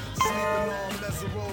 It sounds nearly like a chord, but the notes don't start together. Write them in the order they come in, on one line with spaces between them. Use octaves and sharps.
C6 A4 D#5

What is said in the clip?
sleeping all Mesereau